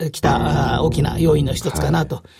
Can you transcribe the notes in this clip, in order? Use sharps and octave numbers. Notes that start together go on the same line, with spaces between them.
D#1 A1 A#2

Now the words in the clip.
た大きな要因の一つかなと